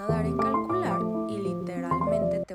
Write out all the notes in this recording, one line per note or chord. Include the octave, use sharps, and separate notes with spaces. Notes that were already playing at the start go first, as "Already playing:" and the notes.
Already playing: D6
E2
C3
A3 D6
E4 C6
A2 D6
F3
D6
A3
E4
A2
F3
F3
C4
E2 C6
C6
C3 D5 E5
F3 D5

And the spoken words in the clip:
a dar en calcular y literalmente te